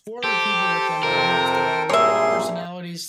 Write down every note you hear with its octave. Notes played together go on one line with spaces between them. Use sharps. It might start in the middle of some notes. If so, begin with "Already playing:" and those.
G4 A4 C5 G5
F2 C3 A#4
G#1 G2 A#2 G#4 C#5 E5 C6